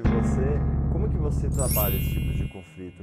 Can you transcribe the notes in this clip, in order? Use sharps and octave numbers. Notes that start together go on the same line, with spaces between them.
D#1 C#2 G#3 A#3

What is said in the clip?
você, como que você trabalha esse tipo de conflito?